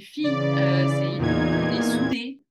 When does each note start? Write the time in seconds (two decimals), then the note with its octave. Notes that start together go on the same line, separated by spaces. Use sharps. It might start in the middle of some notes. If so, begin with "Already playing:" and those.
0.24 C#3 E3 D5
1.19 E2 A#2 D#4 G#6